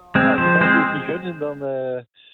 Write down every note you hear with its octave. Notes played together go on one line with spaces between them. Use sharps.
G#3 C4
F3 C5
G#3 C4 C5